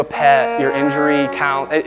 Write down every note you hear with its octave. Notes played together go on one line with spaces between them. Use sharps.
A#3
C#4
F#2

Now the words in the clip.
a pet, your injury count. It,